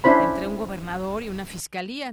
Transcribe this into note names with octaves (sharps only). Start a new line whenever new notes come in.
C#4 D4 E4 C5 B5